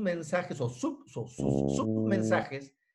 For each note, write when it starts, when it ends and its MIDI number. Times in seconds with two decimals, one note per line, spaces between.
1.38 1.79 37
1.81 2.40 45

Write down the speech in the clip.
mensajes o sus submensajes